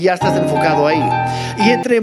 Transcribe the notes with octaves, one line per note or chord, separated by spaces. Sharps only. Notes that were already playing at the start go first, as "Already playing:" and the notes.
F2 D3 G3 C4 D#4 G#5 A#5
G5 A5
G#5 A#5
E1 E2 B2 A5
G#5
G5 A5
C3 F3 G5 A5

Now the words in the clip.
ya estás enfocado ahí. Y entre